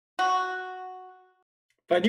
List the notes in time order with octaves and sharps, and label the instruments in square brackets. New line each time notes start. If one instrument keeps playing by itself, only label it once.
[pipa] F#4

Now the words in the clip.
Они